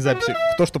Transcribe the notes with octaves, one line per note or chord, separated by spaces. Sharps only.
G4
F#4
A#4
F5
E5